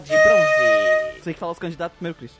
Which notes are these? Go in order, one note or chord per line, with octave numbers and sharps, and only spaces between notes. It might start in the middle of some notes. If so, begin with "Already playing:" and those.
D#5